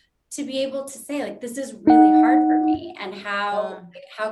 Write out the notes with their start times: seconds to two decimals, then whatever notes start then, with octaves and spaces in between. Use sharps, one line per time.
1.87 D#4 F#5